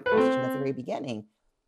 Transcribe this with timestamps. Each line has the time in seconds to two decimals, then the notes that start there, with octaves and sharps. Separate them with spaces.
0.06 B4
0.12 A3
0.17 C4